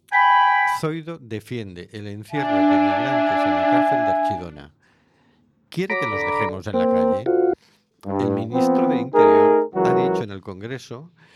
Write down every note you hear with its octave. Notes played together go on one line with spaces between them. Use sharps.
G5 G#5 B5
D4 E5 G#5
F#3 A#5 B5 D6
D3
A#3 C4
D2 F4 F#4
G2
F3 B3 C4
A3 D#4 G#4 A#4
C#2 E3 F#3 F#4 A#4